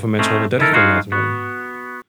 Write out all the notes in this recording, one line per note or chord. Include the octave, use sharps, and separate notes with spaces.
A3 C4 C#4 D#4
D#3 E4 A4 A#4
D#4 F4 F#4 G#4 F5
B3 F#4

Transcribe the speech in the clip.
we mensen 130 kunnen laten worden.